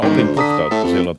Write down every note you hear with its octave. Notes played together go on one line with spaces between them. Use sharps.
E1 G#2 D#3
D2 C5
D3 A#5 D#6 B6
A2 A4
F2